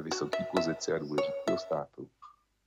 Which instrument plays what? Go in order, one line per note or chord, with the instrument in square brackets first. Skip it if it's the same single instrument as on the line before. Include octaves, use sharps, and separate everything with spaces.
[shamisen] F#4
E5
E5
C#5
E5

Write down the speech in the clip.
vysoké pozici a důležitého státu.